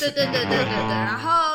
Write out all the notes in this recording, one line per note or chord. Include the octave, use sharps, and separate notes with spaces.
F2
A2
G2
C#3
A2